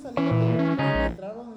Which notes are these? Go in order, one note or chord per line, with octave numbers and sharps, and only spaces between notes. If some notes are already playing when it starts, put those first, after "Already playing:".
E3 C#4
A#2
C#4
C#3 G#3 C#4 D#4
A#1